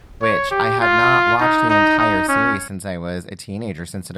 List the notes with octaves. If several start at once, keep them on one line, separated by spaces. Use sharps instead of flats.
C#5
G4
F4
D#4
D#4
D#4
C#4